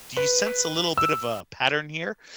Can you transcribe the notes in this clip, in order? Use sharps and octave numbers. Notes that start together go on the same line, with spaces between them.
B4
E6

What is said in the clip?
Do you sense a little bit of a pattern here?